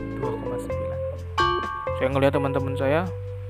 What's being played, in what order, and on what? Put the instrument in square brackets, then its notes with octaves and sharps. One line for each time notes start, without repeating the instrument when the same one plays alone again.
[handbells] A5 C#6 D6 G6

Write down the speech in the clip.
2,9 saya ngelihat teman-teman saya